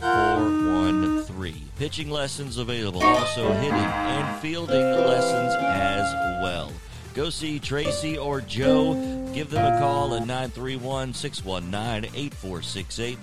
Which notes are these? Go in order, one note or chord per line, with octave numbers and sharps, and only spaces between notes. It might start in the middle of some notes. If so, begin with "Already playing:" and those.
F4 A#4 F#5 G6
D#4
D#4 F#4 C#5
D#5 A5 D#6
G3 A3
D#2 G#2
C4 C5 F5
E3 G4 C5
C#4 G5
D5
C4
A#2